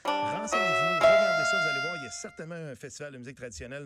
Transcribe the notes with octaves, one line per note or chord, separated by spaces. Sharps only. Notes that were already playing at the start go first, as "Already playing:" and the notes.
G3 D4
F#3 E5
G#3 E5 F5